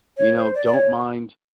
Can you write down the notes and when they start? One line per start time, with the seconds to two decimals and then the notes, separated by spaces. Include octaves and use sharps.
0.17 C#5
0.36 C5
0.55 D5
0.66 D5
0.74 C#5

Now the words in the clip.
you know, don't mind,